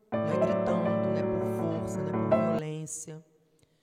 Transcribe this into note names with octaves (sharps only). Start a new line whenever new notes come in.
A2 D5
F#3 C5
E5
F#3 D5
A2 C5
A2 D5
F#3
F#3
A2
A2
F#3
F#3
A2
A2 C5 E5